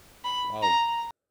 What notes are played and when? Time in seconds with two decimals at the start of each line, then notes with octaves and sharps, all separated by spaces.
0.25 B5
0.62 A#5